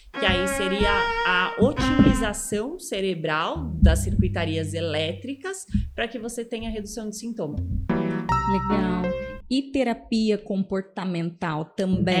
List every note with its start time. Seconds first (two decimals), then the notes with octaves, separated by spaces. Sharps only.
0.14 C#4
0.81 A#4
1.76 C4
3.56 D#2
3.85 G2
7.57 F2
7.89 E3 F#3 G3 A#3
8.29 B1 C3 A#5 E6
8.70 A3 D4 F#4
9.04 C5